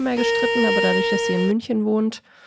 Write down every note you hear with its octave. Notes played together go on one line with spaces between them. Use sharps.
A#4